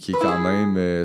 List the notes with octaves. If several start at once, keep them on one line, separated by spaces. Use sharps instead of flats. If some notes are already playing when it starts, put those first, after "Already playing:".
B4
E4
G#4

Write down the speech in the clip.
qui est quand même euh,